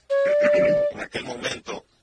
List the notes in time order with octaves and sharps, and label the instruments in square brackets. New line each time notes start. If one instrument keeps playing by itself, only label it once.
[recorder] C#5
D5